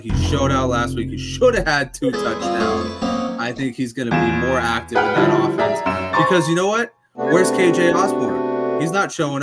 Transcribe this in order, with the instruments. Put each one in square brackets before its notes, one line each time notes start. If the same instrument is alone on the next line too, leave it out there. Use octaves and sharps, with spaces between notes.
[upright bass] F1 C#3
[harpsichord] E2 G#3 E4 G#4 E5
F3 G3 C4 D#6
F2 A3 E4 G#4 C#5 C6
B4 A5
D#3 F#3 A#3 C4 C#4 D#4
[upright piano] E2 F4 E7
G#4 B4 F#5 G5 B5 F6
D3 F3 G3 E4
G#4 D5 E5 A#5
F#2 E7
C5 G#5 A#5 C6 C#6 A6
[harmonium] C3 A3 B3 D4 F#4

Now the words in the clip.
He showed out last week. He should have had two touchdowns. I think he's going to be more active in that offense because you know what? Where's KJ Osborn? He's not showing